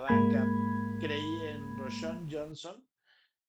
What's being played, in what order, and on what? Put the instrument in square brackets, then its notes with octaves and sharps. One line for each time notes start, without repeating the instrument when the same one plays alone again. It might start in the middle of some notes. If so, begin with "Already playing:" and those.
[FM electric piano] G#2 G#3 A#3 B5 G#6